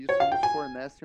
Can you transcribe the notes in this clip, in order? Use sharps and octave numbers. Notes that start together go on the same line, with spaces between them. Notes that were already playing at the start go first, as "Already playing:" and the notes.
C#5
F5
G5
G#5